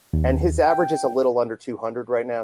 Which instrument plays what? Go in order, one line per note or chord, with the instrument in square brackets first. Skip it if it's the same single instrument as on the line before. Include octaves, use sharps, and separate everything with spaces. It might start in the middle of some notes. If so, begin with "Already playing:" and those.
[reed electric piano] D#2
G5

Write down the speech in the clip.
and his average is a little under 200 right now.